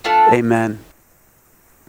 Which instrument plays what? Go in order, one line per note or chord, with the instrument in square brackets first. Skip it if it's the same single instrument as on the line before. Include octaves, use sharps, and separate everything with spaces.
[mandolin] A3 D4 F4 A4